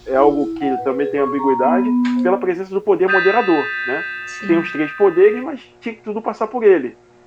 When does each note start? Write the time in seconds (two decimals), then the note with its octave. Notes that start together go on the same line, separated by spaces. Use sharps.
0.16 E4
0.61 F#5
0.78 B4
1.02 G#4
1.18 C#6
1.39 A#5
1.63 B3
2.16 C5
3.08 D#6 G6 A6 B6 D#7 E7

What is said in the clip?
É algo que também tem ambiguidade, pela presença do poder moderador, né? Sim. Tem os três poderes, mas tinha que tudo passar por ele.